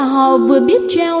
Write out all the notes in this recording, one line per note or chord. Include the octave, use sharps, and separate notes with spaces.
F4
F#4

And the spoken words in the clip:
họ vừa biết trao